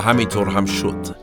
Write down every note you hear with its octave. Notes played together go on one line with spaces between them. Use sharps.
F#2
G2
F2